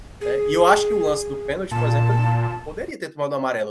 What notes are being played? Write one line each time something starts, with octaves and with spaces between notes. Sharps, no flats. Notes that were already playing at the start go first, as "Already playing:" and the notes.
G#4
A#2 A5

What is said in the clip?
né? E eu acho que o lance do pênalti, por exemplo, ele poderia ter tomado amarelo,